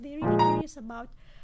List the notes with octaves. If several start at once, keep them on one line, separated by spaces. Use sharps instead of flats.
A#2 F3 G#3
A#5